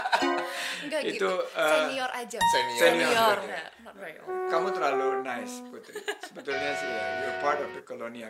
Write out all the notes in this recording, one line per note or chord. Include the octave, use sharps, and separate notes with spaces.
C#4 F4 C5 D#5 F#5 B5
A#5
F#4
G4
B3
F#4 A#4 E5 F#5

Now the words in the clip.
enggak Itu, gitu eh, senior aja senior. senior, Senior. ya, not very old Kamu terlalu nice Putri. Sebetulnya sih ya you're part of the Colonia